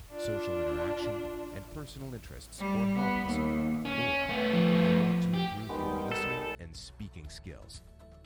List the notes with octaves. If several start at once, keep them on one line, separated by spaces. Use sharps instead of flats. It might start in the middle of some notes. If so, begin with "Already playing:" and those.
D4 F4
G3
B3
D#2
C#4
A3 B3
F3
G4
D#3 G3 G#3 B3 D#4 G5
A4